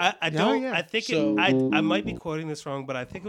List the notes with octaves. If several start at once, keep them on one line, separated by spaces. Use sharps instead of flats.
G#2
C3
G#2
A#1